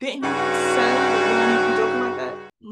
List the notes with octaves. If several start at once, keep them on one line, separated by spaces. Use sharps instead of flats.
G2 C#3 D#4 F#4